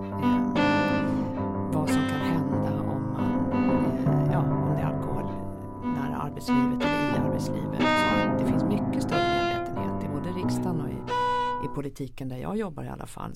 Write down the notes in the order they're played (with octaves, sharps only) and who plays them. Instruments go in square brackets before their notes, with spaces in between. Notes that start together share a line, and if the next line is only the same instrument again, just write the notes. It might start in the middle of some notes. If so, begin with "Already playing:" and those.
Already playing: [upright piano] G2
G2
[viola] B3
[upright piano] G2
[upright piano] G#1 G#2 [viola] D4
[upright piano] G2
F2
F2
G2
G2
F2
[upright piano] G2 [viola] C4
[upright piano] G2
G#1 G#2
[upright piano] G2 [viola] B3
[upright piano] F2
[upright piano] G2 [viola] B3
[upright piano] G#1 G#2
C2 C3
D2 D3
C2 C3
G2
G2
[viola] B3
B3
D4
[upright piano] B2
G#1 G#2
[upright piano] B1 B2 [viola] D#4
[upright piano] G2
G#1 G#2
C2 C3
B1 B2
[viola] F4
[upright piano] G2
B1 B2
[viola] B4